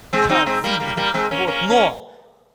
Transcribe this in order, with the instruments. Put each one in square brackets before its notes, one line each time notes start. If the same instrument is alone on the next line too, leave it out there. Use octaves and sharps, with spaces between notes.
[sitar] G#3 C4
C4 D#4
G#3 C4
G3 A#3
G3 A#3
G3 A#3
G#3 C4
A#3 C#4
A#3 C#4
A#3 C#4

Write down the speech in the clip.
Да, видно. Вот. Но